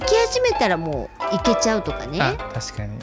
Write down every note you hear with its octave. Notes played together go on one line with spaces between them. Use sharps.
F#3 C5
G#5 A5
G4 E5 B5
G#4 B4 D5 E5
G3
G#3 C4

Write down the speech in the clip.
行き始めたらもう行けちゃうとかあね確かに。